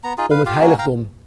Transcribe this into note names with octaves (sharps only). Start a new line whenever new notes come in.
B3 A#5
D#4 F4 G#4
B4 F5
F4 G4 F5
G#3 A#3 C#4 F#4
F5 G5 A#5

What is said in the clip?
om het heiligdom